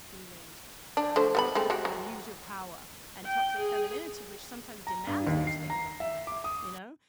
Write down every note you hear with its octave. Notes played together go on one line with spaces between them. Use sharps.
D4
D3 A3 C5
G3 B3 B5
G#3 A3 C4
G#3 F#4 G4
F#3
G5
G#4
A#5
G2
D#2
C7
A#5
E5
D6
D#6